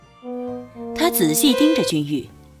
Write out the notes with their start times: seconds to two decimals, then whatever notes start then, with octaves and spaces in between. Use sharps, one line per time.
0.24 B3
0.76 A#3
1.47 B4 C5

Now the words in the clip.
他仔细盯着君玉。